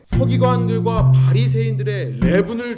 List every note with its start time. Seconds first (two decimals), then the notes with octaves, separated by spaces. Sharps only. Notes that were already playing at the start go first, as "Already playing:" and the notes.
0.13 A#2 F3
0.98 C3
2.22 F3 D#4